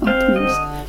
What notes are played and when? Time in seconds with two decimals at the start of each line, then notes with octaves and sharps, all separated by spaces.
0.07 C4 F5
0.36 D3 D#5